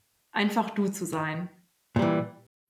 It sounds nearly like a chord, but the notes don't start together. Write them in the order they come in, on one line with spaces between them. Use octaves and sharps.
A#2 G3 E3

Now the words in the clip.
einfach du zu sein?